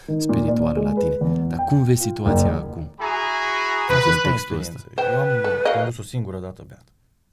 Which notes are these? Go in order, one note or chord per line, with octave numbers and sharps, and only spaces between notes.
D#3
A#2
D5
G#3
B4
E2
G5
F4
F#1
E4 F#4 G#4 G#5 A#5 B5
B4
B4 C5 G5
A4
F#3 A#4 D#5 F5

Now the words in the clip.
spirituală la tine. Dar cum vezi situația acum? În asta contextul ăsta? Eu am condus o singură dată beat.